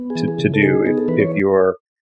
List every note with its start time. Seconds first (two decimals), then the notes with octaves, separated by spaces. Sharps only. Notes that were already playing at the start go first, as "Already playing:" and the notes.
Already playing: B3
0.10 G#4
0.15 E3
0.28 G#4
0.39 C#3
0.54 A4
0.63 D#4 G#4
0.86 B3 G#4
0.98 A4
1.08 E3 B4
1.20 C#5